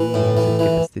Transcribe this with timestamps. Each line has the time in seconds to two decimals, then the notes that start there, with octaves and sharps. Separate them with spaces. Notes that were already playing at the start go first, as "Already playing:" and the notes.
Already playing: E3
0.14 A2
0.37 E3
0.59 E3